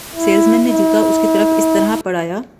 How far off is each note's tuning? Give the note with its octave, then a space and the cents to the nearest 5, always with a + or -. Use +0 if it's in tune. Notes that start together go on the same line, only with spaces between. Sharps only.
E4 +5
E4 -45